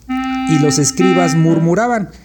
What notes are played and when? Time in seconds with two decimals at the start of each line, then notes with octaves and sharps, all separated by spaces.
0.09 C4
1.00 C4
1.47 G3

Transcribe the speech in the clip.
y los escribas murmuraban.